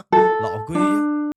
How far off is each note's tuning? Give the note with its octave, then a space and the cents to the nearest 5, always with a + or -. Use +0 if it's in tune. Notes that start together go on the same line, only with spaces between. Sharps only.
A4 -5
D4 +20